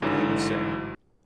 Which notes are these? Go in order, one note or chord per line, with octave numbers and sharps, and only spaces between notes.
A1 G#2 D3 E3 F#3